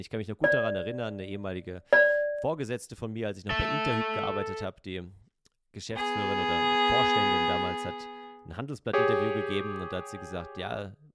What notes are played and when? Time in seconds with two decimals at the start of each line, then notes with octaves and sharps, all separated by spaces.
0.44 D5
1.93 D5
3.50 A4 E5
5.93 B3 G#4
8.93 G4 G#4 C#5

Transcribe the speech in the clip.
Ich kann mich noch gut daran erinnern, eine ehemalige Vorgesetzte von mir, als ich noch bei Interhyp gearbeitet habe, die Geschäftsführerin oder Vorständin damals hat ein Handelsblatt-Interview gegeben und da hat sie gesagt, ja,